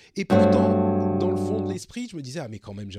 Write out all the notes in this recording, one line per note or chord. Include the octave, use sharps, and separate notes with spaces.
G2 F#3 A3 C4